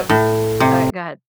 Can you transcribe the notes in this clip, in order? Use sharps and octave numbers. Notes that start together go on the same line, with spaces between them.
A2
C3